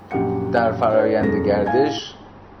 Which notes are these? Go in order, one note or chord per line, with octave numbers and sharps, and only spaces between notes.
A#1 F#2 G4 F#5 C#7
D4 B4 C#5
E1 F#2 G#4 A4 A#6
A2 F5 G#5 G#6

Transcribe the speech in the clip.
در فرایند گردش